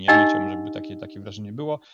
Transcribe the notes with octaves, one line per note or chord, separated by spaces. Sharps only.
D4 D#4 G4 D#5 F#5 E6